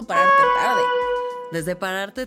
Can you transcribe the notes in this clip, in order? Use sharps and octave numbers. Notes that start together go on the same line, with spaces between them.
C#5
B4